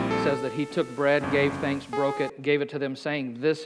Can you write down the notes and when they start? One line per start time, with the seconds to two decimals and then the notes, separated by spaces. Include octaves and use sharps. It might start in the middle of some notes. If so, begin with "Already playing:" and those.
Already playing: A#1 A#2 G3 C4 E4
0.11 A4
1.21 G1 F2 C#3
1.93 G#4